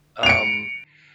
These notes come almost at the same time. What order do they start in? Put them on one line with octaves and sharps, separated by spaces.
F7 D7 C#7